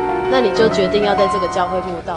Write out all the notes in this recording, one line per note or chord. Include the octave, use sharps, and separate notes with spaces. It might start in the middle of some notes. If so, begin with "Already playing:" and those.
Already playing: B2 G3 F#4 A4 A#4
F4
F#4
C5
F#2 D3 F3 D#5
E5
F#5
C6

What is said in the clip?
那你就决定要在这个教会慕道？